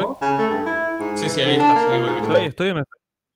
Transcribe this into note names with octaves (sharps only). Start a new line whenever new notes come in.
C#3
A3
G2
E4
G#2
E3
D3
D4
A#3
F4
G#2
A2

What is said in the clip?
¿Cómo? Sí, sí, ahí estás, ahí volviste. Estoy, estoy en